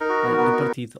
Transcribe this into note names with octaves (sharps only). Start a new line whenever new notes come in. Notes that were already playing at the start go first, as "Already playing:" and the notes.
Already playing: D#4 A#4
F#4
B3
B3
D#4